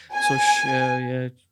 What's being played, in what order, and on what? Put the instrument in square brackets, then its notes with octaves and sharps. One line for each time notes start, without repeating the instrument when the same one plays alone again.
[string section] G#5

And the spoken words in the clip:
což uh, je